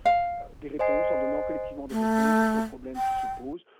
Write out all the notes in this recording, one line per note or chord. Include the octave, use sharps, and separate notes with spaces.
F5
C5 D#5 G#5 C7
A3
G5